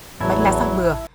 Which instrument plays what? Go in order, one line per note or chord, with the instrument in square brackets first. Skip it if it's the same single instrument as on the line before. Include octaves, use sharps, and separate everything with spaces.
[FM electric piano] A1 A5 G#6 [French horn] E2 [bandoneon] F#3 [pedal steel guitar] E4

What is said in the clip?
bánh lá răng bừa,